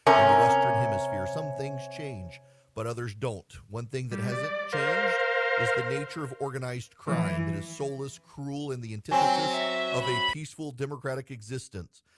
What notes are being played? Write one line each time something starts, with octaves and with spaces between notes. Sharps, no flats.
C3 C#4 A#4
G3
D5
A#4 C5 F5
E3
F#3 C4 G#5
E5
B5